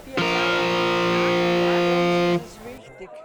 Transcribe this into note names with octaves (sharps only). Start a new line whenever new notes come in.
F3 A#4